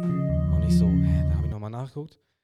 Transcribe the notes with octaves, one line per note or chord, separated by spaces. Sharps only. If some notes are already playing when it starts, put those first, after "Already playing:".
Already playing: F3 D#5
C#3
D#2
D#2
F3
C#3
D#2
D#2